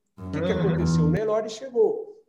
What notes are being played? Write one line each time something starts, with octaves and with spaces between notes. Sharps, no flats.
F#2
E2
E2